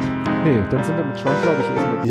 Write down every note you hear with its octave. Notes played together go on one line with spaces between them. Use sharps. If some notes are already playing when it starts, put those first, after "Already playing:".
Already playing: F2 C3 D#3 G#3
F2 C3 D#3 G#3
A#2 G3
A#2 G3 B4
A#4
A#4
C#3 F3 A3 A4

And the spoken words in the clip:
Nee, dann sind wir mit Trump, glaube ich, erstmal durch.